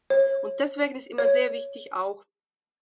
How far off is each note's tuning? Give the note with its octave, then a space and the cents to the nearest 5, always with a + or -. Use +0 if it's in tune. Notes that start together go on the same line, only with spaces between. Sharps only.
C#5 -30
C#5 +0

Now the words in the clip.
Und deswegen ist immer sehr wichtig auch